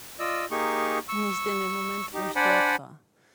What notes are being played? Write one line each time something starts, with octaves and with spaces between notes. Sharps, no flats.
F4 D5 D#5 E6
A#3 D#4 G4 G#4 C#6
C#6 E6
D#4 G4
D4 C5 D5 F#5 G#5 B5